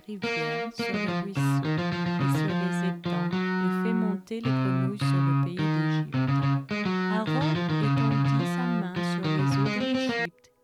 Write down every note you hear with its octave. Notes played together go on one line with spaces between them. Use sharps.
A#3
A#3
G#3
F3
C#3
D#3
F3
F3
F3
C#3
D#3
F3
F3
F#3
C3
C#3
D#3
C3
C#3
C#3
G#3
F#3
D#3
D#3
F3
D#3
C#3
C#3
C#3
C#3
F3
F3
D#3
C#3
C#3
G#3
C4
C4
A#3